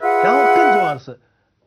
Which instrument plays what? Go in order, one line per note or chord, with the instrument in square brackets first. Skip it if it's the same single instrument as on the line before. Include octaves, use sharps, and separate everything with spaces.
[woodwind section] F4 G#4 B4 E5 F#5